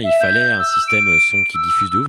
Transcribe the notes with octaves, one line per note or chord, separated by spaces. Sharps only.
E5
G6
E6
D7
E6